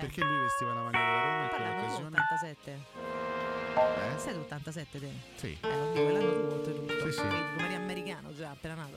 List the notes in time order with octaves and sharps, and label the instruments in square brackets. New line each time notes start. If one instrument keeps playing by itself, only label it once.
[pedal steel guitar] C#5
F#4 A#4 E5
A5 F#6
[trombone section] E2 A#3 C5
[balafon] D#5 G5 A5
[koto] A3
D3
A#3
A#4
D4
D5
G#4